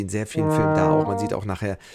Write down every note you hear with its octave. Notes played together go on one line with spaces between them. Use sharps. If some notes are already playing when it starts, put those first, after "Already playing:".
D#3
A#3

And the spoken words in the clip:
in sehr vielen Filmen da auch. Man sieht auch nachher